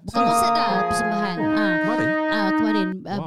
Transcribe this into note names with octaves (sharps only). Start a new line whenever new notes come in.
A#3 D#6
F3 G#4
D#4